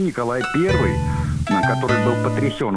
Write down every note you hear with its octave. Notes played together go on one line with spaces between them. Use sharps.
F#5 E6
E1 D2 B4 A5
E4 A4
C3 G5
A2 D4 B4 D#5